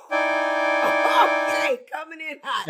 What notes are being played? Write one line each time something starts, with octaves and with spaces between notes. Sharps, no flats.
D#4 E4 D5 G5 G#5